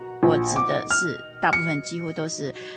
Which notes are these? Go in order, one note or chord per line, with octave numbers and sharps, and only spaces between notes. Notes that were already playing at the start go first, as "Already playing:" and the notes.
A#1
D6
F6
C#7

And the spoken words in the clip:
我指的是大部分几乎都是